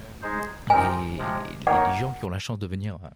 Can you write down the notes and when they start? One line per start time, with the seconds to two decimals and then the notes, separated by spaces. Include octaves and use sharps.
0.22 G#3 D#4 G#4 C5
0.70 C3 F3 C4 D#4 A#4 G#5
1.18 C3 F3 G#3
1.67 D#3 A#3 D#4 A#4 C#5 F#5